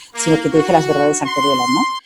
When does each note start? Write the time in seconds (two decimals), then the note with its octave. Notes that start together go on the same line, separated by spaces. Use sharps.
0.15 A#3
0.52 F#4
1.26 C6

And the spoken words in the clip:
sino quien te dice las verdades aunque duelan. ¿no?